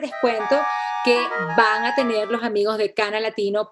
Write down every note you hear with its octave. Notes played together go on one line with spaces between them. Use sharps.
D#5 E5 G5
F#5 G#5 A#5 D6
E4 F#4 B5
A#4 D#5
G#5 A#5
E5 D6